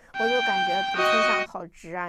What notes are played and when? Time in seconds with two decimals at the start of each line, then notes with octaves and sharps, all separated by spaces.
0.16 G5
0.96 F#4 D#5